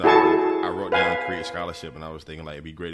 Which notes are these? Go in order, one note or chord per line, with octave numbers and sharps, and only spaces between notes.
E4 F#4 G#4 A4 A5 C#6
B4 F5 G#5